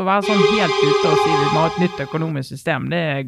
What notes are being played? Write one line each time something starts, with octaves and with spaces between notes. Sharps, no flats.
G4 G#4 G#5 C6 D6 D#6